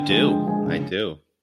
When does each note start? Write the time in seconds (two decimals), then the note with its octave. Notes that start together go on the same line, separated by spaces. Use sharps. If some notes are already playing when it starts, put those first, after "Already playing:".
Already playing: D3 G5
0.09 F3 G#3
0.29 D3 G5
0.47 F3 G#3 G#5
0.66 C#3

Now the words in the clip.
do. I do.